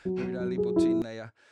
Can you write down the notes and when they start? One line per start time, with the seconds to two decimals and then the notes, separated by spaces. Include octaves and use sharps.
0.05 F#3
0.22 F#3
0.40 F#3
0.58 G#4
0.76 E4